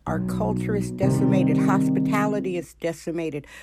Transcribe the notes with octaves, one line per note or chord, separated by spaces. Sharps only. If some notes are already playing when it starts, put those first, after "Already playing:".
B1
C3 D#3 G3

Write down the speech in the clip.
Our culture is decimated. Hospitality is decimated.